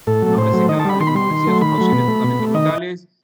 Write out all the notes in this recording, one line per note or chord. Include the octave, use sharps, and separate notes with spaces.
A2 A4
F#3 A3
A2 C5
F#3 A3
D#3 D#5
A5
G3 B5
D#3 C6
B5
G3 C6
D#3
F#3 A3
D#3 B5
F#3 A3
B2
A3
B2
A3
D#3 D#5